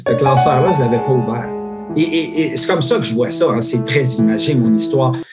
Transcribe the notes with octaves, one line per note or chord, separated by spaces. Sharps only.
D4 C#5
G#5
F#5
G#3
A5
G#3
G#3
E3
E3
E3
E3
A3
E3
E3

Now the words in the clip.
Ce classeur-là, je l'avais pas ouvert. Et, c'est comme ça que je vois ça. Hein. C'est très imagé, mon histoire.